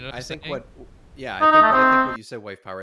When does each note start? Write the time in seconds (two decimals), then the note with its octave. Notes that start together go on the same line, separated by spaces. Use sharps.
1.41 D#4
1.52 D#4
1.62 A3
1.73 C4